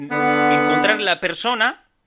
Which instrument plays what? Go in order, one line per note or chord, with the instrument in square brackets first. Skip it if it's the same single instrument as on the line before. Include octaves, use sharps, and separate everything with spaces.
[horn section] D3 B3